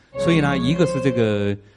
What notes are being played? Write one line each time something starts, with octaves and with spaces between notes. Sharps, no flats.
C2 C3 F3 G#3 C#5
C5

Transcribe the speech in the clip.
所以呢，一个是这个